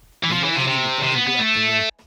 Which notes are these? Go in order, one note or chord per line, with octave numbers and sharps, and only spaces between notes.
E3
F3
E3
C3
C3
C3
B3
B3
A3